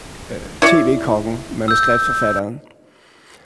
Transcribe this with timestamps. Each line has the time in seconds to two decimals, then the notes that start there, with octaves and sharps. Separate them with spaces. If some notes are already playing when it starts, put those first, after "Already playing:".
0.62 E4 C#5 D5
1.68 E6 G6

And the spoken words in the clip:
øh, tv-kokken, manuskriptforfatteren.